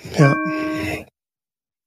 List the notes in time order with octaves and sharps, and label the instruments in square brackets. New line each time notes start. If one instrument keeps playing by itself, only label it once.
[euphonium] D#4 [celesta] C#6 G6 D7